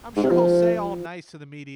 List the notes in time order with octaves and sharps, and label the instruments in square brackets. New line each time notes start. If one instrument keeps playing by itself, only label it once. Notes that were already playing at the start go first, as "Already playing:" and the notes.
[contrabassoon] G#2
C3
F3